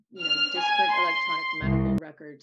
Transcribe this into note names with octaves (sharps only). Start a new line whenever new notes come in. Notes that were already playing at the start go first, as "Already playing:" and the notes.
F6
G#5
C6
C2